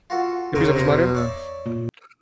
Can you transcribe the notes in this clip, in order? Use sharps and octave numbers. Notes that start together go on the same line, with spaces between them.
F4 F#4 A4
E2 A#4 C5 C#5
D#4 C5 D#5
C#5 D5 E5
A#2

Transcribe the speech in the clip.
Τι πεις να πεις, Μάρια; Ε,